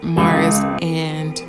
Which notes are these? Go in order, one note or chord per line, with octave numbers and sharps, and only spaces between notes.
C#2